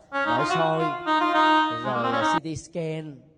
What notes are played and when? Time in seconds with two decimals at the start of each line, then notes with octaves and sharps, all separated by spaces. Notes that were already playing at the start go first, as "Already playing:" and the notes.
0.13 C#4
0.26 D#4
0.38 F4
0.50 F#4
0.79 F4
1.07 D#4
1.21 F4
1.34 D#4
1.84 G#3
1.94 A#3
2.03 C4
2.13 C#4
2.21 D#4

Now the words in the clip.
nội soi rồi CT scan